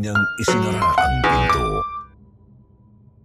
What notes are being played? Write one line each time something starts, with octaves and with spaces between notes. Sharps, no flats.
F6
F#3
C6
F#5
E2
D6